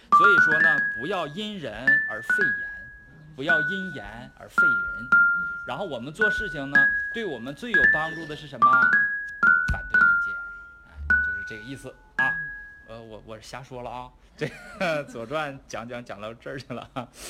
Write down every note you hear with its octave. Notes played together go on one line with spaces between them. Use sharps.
D6
F6
F#6
G#6
A6
G#6
G#6
A6
F#6
G#6
F#6
F6
F6
F#6
G#6
G#6
A6
D6
F6
F#6
G#6
F6
F#6
F#6
F6
F#6
G#6